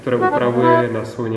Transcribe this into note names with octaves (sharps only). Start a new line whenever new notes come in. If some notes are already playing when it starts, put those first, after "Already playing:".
F#4
D4
G#3
A#3
E4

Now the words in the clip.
ktoré upravuje na svoj